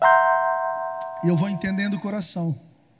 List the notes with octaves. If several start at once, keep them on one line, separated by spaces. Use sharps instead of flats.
E5 F#5 A#5 C6 G6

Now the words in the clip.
E eu vou entendendo o coração,